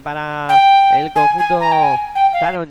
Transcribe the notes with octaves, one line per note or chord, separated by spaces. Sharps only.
G5
G#5
G#5
A#5
G5
G#5
G5
F5